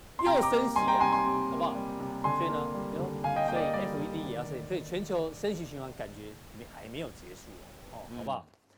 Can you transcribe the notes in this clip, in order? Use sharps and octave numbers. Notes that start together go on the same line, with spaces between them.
C6
C3 G5 A#5
A#5 D6
A#3
G3 G#5 C6
G5 A#5
C3 G#5 C6
G#5 C6
C3
A#3
G3
C3
D3 G#5 C6
A#3
G3
D3
D3 F5 G#5
D#5 G5
A#3 D#5 G5
D5
D#5
G3 D5
D3
D#3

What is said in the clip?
又升息啊，好不好？所以呢，哎呦，所以 FED 也要升息，所以全球升息循环感觉没还没有结束 哦，哦，好不好？